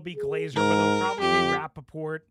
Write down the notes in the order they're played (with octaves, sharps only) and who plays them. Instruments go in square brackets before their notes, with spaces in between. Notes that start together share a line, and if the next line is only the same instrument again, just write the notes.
[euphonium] G#4
[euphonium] G#2 [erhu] A#4
[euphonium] F2 [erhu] G4